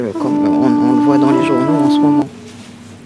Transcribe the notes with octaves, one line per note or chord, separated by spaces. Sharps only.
E4
D4
E4
D4